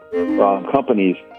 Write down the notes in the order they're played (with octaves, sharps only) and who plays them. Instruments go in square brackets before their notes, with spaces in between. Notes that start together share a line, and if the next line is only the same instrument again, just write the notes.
[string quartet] C4 [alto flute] A4
[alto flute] D#4